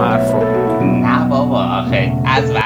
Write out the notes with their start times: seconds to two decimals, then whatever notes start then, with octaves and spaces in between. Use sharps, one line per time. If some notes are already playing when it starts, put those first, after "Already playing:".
Already playing: B1 A2 F#3 B3 C#5 F#5
0.11 E5
0.28 B4
0.41 A4
0.54 F#4
0.67 E4
0.80 E2 B2 F#3 C#4 F#4
1.85 E1 E2 C#3 A3 C#4
2.36 A4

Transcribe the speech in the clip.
حرف و نه بابا آخه از, و...